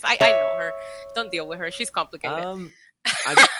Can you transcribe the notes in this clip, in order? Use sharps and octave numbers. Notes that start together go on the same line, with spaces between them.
C#5 E5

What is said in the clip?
I I know her. Don't deal with her. She's complicated. Um,